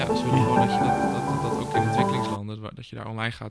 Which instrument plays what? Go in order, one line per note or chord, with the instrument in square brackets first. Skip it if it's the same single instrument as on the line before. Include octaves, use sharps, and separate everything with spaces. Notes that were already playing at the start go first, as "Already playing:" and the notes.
Already playing: [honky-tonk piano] E2 F#3
A3 A5
A2 A5
B5
G3 G5
F#5
C#2
G5
G3 G5
D2 B5
A3 A5
A2 G5
G3 B5
A5